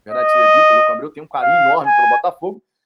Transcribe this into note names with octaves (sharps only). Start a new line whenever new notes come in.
D#5
F5
G#5